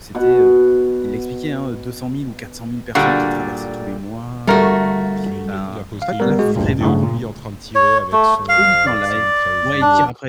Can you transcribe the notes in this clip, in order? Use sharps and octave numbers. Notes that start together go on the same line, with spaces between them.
B2 F#5
A#2 D3 G3 F#4
G1 G3 A3 F#4 A#4
F5
G3 B3 A#4
G#3 F#4 G#4
A1 D2 G2 A#2
G2 C#3 A3
A#2
C#5
A3
F5
D5
D4